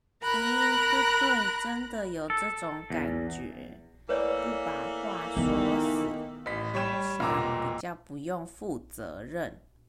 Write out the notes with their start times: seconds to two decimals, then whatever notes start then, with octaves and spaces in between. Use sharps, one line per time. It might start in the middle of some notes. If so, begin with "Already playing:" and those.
0.23 A#4 A#5 B5 F#6
2.30 A4
2.90 E2
4.09 E3 A3 A#3 B4 C#5 D5
5.37 D#3 B3
6.46 A1 B6
6.74 G3 C#5 G5 E7
7.20 E1 A#2 A#5 D6 E6